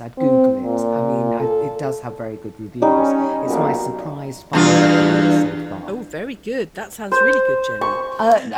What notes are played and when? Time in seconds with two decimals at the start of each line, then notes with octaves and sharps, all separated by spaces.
0.17 C4
0.63 A#2
1.40 A4
2.82 G3 C#4 D#4
3.46 B1 A#2
4.53 E2 G2 F4
7.12 C5
7.81 C#6